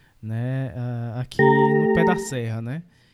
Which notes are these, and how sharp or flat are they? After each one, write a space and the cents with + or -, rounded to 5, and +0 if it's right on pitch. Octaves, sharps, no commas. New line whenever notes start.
A3 +0 G4 +0 A#5 -10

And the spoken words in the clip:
né? ah, aqui no pé da serra, né?